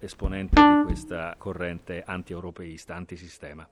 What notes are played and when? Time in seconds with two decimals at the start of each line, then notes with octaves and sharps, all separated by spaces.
0.24 B3
0.53 B3
0.57 D4
0.90 D#4